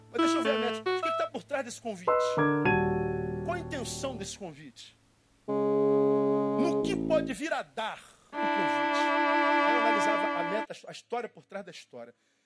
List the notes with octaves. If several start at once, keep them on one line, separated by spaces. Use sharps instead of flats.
E4
A3
F#4
E5
B4 D#5 C6 E6 F#6
D3 A#4 D6 G#6
D#1 G3 F#4 A5 G#6 D#7
C#3 G#3
A1
D4 E4